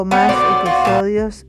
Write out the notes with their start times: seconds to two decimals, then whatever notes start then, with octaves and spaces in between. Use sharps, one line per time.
0.11 A3 B3 C#4
0.29 B2 D3 C4 D5
0.66 F4 F#4
0.85 A#2 A5